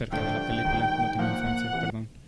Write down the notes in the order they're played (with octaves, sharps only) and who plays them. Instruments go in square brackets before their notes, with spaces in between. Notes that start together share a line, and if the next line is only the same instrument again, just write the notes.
[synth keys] G2 D3 F3 A3 D4 [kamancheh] G5
[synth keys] G#1 G2 D#3
[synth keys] A#2 F3 A#3 [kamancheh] F#5
[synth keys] C3 E3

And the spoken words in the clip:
acerca de la película, no tengo infancia, perdón.